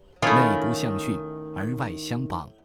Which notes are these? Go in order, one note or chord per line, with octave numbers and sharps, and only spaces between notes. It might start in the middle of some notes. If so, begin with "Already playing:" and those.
D#3 A3 C#4 E4 F4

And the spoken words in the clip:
内不相训，而外相谤，